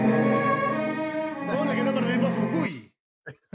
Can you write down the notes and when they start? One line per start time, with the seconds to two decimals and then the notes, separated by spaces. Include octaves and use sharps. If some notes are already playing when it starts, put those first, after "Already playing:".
Already playing: C3 D#3 A3
0.10 C#5
0.72 D#4
1.34 C3 F3 A3 C#4
1.97 A#3
2.29 A3